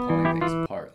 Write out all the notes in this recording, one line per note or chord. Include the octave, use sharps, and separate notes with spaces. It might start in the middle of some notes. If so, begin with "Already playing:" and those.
Already playing: B3
E3
E4 G4
E3 F4